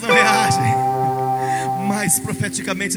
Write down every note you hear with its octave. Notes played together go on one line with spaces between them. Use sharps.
C3 B4 G5 D6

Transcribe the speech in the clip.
não reagem. Mas profeticamente